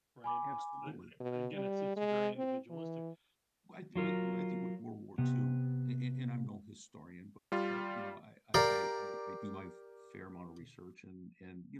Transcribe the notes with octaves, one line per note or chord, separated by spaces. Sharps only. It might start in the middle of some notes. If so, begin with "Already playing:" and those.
G#5 B5 D6
B2
G3
G#3
C4
E3
F#3 F4 A#4
C3 B3
G3 F4
G4 A#4 D5 F5